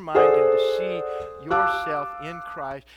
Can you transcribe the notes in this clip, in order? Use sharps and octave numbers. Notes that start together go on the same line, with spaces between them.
G#4 A4 C5 D5 F#5 D#6
F5 A5 D6 E6 F#6